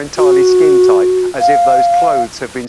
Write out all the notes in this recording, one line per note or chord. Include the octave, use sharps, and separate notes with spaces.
F#4
F5